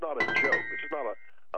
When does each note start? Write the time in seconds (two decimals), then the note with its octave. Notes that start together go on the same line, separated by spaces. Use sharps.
0.20 B6
0.28 G6
0.36 C7
0.44 B6
0.52 A#6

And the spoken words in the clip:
not a joke. This is not a